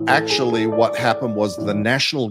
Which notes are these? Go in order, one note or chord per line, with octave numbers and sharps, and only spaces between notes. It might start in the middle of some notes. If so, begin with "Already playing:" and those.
Already playing: A2 E3
A4
G#4
A4
D5
A2 E3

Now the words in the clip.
actually, what happened was the National